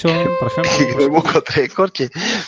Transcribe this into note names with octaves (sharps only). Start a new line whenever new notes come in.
C5
C5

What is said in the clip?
por ejemplo. Que me busco tres corches.